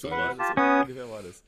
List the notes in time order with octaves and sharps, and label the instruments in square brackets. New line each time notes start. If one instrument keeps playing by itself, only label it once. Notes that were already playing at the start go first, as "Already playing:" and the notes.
[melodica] B4 F#5
F4 G4 A5
[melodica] B3 D#6 [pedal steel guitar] C#4